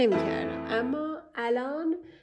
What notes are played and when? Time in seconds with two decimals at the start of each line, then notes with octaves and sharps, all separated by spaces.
0.12 F2 E3 A3 E4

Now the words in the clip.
نمی کردم اما الان